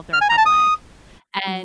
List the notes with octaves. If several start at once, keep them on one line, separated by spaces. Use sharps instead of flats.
F6
G#5
A#5
A5
D#6